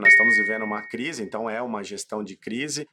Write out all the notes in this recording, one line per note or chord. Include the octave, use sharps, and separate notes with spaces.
A#6 C#7